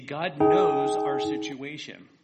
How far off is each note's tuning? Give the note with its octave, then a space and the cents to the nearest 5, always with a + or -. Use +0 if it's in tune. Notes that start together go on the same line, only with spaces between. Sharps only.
D#4 +30 G#4 +15 G5 -25